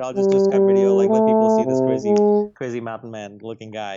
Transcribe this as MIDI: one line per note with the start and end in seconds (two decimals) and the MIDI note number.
0.16 0.48 55
0.52 1.06 55
1.09 1.64 57
1.65 1.96 48
2.02 2.42 56